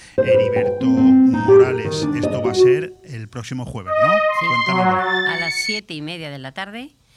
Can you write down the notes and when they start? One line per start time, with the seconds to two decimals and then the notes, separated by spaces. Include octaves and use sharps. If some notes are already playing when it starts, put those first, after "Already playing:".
0.18 C5
0.34 B4
0.56 G5
0.80 C4
0.97 C4
1.33 D#4
1.48 G4
1.66 A#4
1.85 D#3
2.02 D4
2.23 D#5
2.45 F#4
3.86 D#5
4.28 C6
4.66 F#3
4.98 A6
5.29 C#7